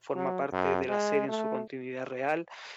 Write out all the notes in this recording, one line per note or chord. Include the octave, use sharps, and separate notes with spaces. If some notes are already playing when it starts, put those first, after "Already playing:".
F#3
F#2
G#3
A3